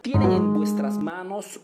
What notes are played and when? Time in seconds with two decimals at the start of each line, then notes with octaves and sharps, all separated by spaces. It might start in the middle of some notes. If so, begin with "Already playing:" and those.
0.14 G#2
0.24 F#3
0.34 G#3